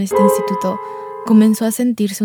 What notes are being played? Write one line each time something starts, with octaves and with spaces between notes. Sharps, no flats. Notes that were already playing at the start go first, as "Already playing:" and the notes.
G#4 A4 C5 B5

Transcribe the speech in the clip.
este instituto comenzó a sentirse